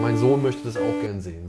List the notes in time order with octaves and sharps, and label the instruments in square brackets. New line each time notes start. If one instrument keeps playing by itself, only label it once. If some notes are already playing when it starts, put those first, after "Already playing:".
Already playing: [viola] D4 [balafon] A4
[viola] D4 [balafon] B4